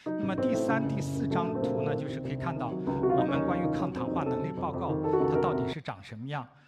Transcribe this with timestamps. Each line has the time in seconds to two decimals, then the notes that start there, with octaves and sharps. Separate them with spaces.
0.06 F#3 D#4
0.22 A1
0.37 A1 C4
0.53 A2
0.68 C#3
0.84 F#1
0.99 F#1
1.16 F#2
1.31 F#3 A3
1.46 A#1
1.55 C4
1.61 A#1 A#3
1.75 A#2 A3
1.84 A#3
1.93 D#3 C4
2.09 C2
2.24 C2
2.39 C3
2.55 D#3
2.71 F#3
2.87 C#2
3.01 C3 F#4
3.09 F4
3.18 F#3 D#4
3.28 C#4
3.33 D#2 D#4
3.48 D#2 F4
3.64 D#3 D#4
3.79 F#3 C#4
3.95 F2 C4
4.07 D#4
4.11 F2 C#4
4.26 C3 A4
4.42 F#3
4.57 F2
4.73 F2
4.89 D#3
5.04 D#3 A4
5.13 F#4
5.20 C#2 A4
5.35 C#2 A#4
5.51 C3